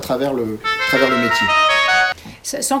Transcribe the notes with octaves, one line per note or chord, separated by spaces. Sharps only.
A4
C5
A#4
E5
A#5
D#5
C#5
F#5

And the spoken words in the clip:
travers le, travers le métier. Sans